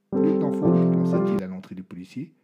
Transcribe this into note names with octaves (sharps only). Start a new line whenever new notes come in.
G3 C4 A4
C3 F3 C4 A4 D5
G3 F4 D5